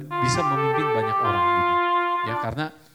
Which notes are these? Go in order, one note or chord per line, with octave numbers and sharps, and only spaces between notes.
F4
G4
A4
G4
A4
G4
F4
F4
D4